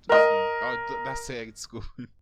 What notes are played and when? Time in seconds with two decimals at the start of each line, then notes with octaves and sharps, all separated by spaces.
0.09 A#4 D#5